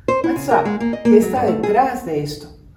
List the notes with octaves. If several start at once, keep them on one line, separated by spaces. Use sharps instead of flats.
C5
E4
C#3
A#4
G#3
A#3
D#5
A#3
F#3
G2
A3
G#4